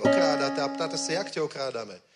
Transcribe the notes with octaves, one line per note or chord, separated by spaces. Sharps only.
C#4 D#5